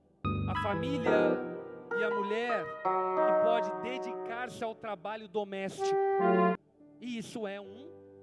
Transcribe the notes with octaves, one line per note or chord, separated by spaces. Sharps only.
G1 D2 G2 D#6
B5 E6 G#6
E3
F3 B3 D#4 G4 A#4
A#4
B5
D#5
F#3
D#4
G4
F#3 A3 F4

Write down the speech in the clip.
a família e a mulher que pode dedicar-se ao trabalho doméstico. E isso é um